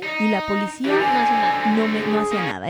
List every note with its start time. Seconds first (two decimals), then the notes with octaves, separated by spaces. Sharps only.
0.03 D#4
0.85 E3 G3 G4
1.00 D3 C4 G#5
1.98 G#4
2.32 A#3 C#4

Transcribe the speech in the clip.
y la policía No hacía nada. no, me, no hacía nada.